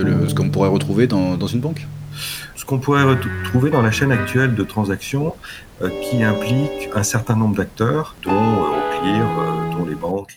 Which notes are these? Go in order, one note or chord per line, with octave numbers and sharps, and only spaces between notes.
G#2 D3
F#2
A5 C#6
E2
G2 B3 D#5
B3 D4 D#4 G4 C#5
D4 G#4 A5
A3 B4
E2 E3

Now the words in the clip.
le, ce qu'on pourrait retrouver dans, dans une banque? Ce qu'on pourrait retrouver dans la chaîne actuelle de transactions euh, qui implique un certain nombre d'acteurs, dont Euroclear, euh, dont les banques,